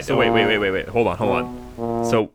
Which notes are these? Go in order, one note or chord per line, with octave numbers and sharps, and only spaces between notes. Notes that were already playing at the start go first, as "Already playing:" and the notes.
A#2
B2
A#2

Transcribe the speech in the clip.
so don't. wait wait wait wait wait hold on hold on so